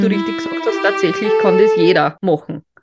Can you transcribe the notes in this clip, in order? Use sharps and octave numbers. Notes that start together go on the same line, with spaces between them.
E4
G4
A4